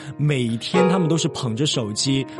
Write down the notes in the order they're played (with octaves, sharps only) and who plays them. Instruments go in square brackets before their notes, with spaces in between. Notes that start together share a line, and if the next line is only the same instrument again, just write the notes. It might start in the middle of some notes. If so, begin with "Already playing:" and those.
[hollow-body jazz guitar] F#4 G#4 A#4 B4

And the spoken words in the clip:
每天他们都是捧着手机